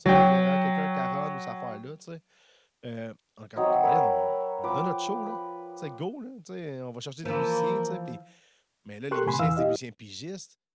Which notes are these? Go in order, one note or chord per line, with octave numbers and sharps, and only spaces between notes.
F#3 G5
F#3 C4 D#4 C#5
A#4 B4 C#5 E5
F3 B4 G5 D6
B4
E3 F3 A#3
G4 A4 A#4 C6 C#6 F#6
A2 C3 G#5 B5 C6
E2 E3 F5 E6
E4 G4 D#5 F5